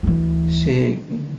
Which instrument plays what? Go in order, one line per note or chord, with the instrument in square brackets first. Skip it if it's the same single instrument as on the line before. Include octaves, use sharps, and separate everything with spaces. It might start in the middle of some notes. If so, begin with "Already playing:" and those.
[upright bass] D2 E3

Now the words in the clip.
se